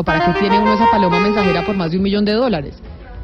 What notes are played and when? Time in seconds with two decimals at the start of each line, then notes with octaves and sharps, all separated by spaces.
0.08 D#4
0.20 F4
0.35 G4
0.51 A#4
0.66 C5
0.81 A#4
1.12 G#4
1.37 G#4
1.43 G4